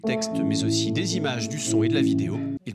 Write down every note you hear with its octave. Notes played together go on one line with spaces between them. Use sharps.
A3
A1
A2
A3
A3
A3
A2
A1
C#3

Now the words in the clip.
texte mais aussi des images, du son et de la vidéo. Il